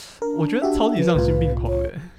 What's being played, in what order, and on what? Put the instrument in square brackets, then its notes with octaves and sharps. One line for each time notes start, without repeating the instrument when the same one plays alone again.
[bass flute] D4 [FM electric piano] A#4
[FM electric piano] F#4 G4 E5
[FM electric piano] F3 [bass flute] B4
[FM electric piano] C2 A2 F4
[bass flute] C#5